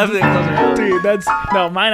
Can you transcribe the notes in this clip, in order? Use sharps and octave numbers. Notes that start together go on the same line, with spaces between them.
D2 G2 F6 A6 E7
B3 C#4 F#4 A4 A#4 A5
C#6 G#6
A5 C#6 D#6 F6
G#5 B5